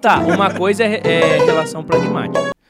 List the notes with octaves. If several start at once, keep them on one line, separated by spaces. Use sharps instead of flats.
G#2 F3 A#3 E4
C3 D#3 G3 B3 A4
C#5
C5
B4
A#4
C3 F3 G#3 B3 D4 B4
C#5